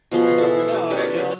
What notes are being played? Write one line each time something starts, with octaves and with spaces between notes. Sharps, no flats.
B2 F3 G#4 C6
E4 A4
C#4 G4 B4 D5